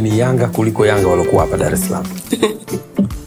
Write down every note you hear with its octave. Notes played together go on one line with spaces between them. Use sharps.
F3
G4
F#3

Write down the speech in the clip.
ni Yanga kuliko Yanga waliokuwa hapa Dar es Salaam